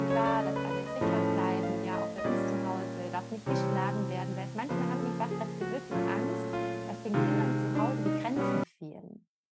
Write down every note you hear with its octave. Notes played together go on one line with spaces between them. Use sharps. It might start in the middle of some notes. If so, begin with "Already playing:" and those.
Already playing: C#3 F#3 A3 C#4
C#5
D5
D#5
B4
B4
D#5
A2 F3 A3 C#4
F5
D#5
D#5
A#2 G3 A#3 C#4 D5
C3 E3 G3 C4 C#5
C#3 F3 A#3 B4
A4
G#4
F#4
A#2 F#3 A3 C#4 F4
F4
C3 D#3 G#3 F4
D4
D#4
B2 G3 B3 C#4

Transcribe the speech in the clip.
klar, dass alle sicher bleiben. Ja, auch bei uns zu Hause darf nicht geschlagen werden, weil manchmal haben die Fachkräfte wirklich Angst, dass den Kindern zu Hause die Grenzen fehlen.